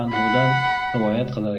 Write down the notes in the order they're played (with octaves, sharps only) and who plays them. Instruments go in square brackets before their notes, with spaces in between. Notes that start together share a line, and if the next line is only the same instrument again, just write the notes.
[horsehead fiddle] F#5 B5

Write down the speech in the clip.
anhudan rivoyat qilar